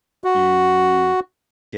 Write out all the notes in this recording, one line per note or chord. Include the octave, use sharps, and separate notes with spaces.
F#4